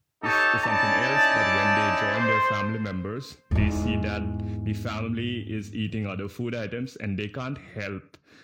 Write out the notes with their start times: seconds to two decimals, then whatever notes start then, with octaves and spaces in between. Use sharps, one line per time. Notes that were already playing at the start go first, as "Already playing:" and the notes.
0.23 D#4 G4 A4 C#5 A5
0.64 C#4 D#4 E4 D5 A5
2.14 C5
3.51 E2 G#2